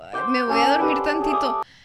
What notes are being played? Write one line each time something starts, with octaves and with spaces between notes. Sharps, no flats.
C5 F#5 G5 D6
A#3 C#4 A4
G4 B4 D5 F#5
C5
A3 G#4
D6 D#6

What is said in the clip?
"Ay, me voy a dormir tantito,